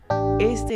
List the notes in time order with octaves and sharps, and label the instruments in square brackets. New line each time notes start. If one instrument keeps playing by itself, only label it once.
[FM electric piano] A1 D4 G4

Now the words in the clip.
Este